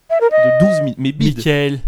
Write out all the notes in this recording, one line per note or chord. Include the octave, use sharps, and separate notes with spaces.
E5
A#4
D#5